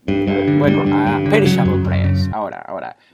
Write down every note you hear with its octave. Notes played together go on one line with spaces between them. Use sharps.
G2
G2
D3
D3 G3
G2
G2
D3
C#3 F#3
F#2
F#2
C#3